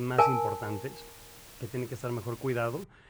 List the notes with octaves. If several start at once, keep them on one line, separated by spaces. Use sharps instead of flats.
A#4 G#5 A5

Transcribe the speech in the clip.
más importantes que tiene que estar mejor cuidado.